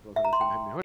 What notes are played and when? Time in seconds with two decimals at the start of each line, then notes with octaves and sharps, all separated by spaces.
0.16 E5
0.25 A#5
0.33 C6
0.41 G5